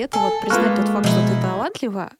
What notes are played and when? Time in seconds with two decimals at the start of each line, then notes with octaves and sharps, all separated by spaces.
0.13 A4 G#5 A5
0.50 G#3 A#3 B3 F4 C#6 F6 F#6
1.04 B2 F3 D#4 E4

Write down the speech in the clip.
это вот признать тот факт, что ты талантлива,